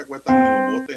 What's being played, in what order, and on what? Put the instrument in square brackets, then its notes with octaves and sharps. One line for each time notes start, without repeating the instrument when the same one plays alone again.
[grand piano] C4